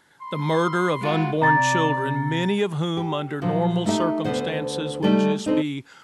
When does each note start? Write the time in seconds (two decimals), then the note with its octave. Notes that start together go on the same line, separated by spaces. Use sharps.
0.21 B5 C6
1.01 G#3 F4 F#4
1.42 C3 D5 A#5 A6
2.97 G4
3.42 A#2 F3 F#3
3.86 A3 D#4 G4 E5
4.24 D2 D3 D#3 B3 C5 F#5
5.03 G3 A3 D#4 G4 A4
5.46 D3 C4 D#4